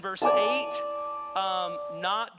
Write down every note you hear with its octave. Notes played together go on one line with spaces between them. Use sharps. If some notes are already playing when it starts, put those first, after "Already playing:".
D5 G#5 A5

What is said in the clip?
verse 8, um, not